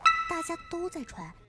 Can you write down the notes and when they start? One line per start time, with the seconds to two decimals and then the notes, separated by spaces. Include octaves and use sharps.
0.06 E6 B6